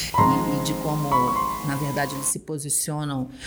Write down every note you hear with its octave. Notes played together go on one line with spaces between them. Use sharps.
B5
G#1 G#2 F3 G#3 C4 A#5 C6
B5 C#6
C#6
C6